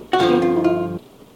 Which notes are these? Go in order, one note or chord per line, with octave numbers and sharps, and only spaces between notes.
F#4
G2 D3 F3 F4
F4
F4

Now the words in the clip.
身躯，